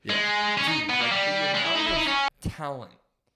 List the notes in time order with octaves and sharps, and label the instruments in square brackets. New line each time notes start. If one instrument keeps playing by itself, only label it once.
[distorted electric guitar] G#3
C#4
D#4
B3
A#3
G3
G#3
E4
D#4
E4
D#4
C#4